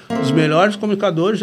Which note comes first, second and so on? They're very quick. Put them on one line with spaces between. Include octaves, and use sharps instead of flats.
A#3 E5 C4 A4